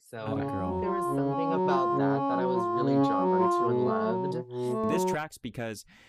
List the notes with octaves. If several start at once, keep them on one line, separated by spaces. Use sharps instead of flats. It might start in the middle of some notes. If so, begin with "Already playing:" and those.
C#3
C#4
F#3
F4
C#3
C#4
F#3
F4
C#3
C#4
F#3
F4
C#3
C#4
F#3
F4
B2
A3
F#3
B2
B2
A3
F#3